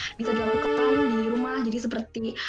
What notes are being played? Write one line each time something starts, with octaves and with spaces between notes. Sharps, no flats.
D4 A4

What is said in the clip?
bisa dilakukan di rumah jadi seperti